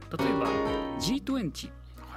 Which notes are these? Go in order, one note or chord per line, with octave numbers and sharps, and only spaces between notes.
G3 C#4 F#4 G4 A#4
G#3 D#4 F4 G#4 A#4
A4 G5 A#5 B5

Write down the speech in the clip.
例えば G20